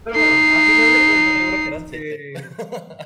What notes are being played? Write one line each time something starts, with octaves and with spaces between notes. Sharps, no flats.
D#4 C7